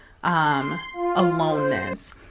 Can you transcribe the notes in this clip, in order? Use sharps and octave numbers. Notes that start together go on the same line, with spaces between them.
C6
F4
C5